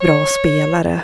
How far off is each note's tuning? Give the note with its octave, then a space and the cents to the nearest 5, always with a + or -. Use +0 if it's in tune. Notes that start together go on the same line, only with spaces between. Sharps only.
C#5 -15